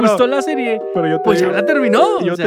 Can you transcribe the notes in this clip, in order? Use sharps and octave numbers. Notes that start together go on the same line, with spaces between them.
D#5
G4
F#5
A#4
D#5
G4
F#5
G#4
B4
F4
D5
G#4
B4
F4